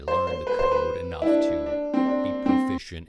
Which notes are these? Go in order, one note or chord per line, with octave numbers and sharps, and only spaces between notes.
C5
C5
B4
C5
B4
E4
D4
D4
C4
D4
C4